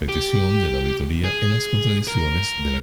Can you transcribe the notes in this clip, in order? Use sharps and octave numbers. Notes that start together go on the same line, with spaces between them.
G4
G#4
A#4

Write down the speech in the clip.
petición de la auditoría en las contradicciones de la